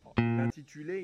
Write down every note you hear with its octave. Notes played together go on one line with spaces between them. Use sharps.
A#2